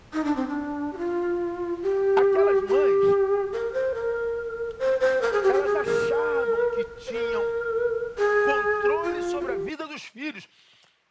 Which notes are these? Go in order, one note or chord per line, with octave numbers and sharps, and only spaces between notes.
D#4
D4
C4
D4
G4
F4
G4
G4
A#4
C5
A#4
C5
C5
A#4
G#4
G4
G4
G#4
A#4
C5
A#4
G#4
F4
F4
G4